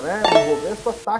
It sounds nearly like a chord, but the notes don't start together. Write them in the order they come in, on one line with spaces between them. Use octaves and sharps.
A5 A#5 A4 E5